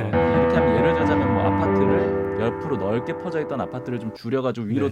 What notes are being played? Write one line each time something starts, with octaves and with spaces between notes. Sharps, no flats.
E2
E2
E2
E2
G2
G2
G2
G3
E2